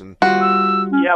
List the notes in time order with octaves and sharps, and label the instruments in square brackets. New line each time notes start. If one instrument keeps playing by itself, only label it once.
[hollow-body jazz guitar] G3 F4 [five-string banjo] F#4
[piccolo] E6
[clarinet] C#4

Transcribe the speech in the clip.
And yeah.